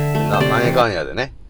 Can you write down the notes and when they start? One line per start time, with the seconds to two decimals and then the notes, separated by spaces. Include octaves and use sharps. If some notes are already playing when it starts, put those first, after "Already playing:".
Already playing: D3 E5
0.15 A3
0.33 C5
0.40 C3 D5
0.65 E3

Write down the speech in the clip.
でな、なんやかんやでね、